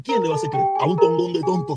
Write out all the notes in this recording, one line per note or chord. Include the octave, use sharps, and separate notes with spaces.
A#4 A#5
A4 A5
G4 G5
G#4 G#5
A#4 A#5
G#4 G#5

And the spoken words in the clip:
quién le va a creer? A un tongón de tonto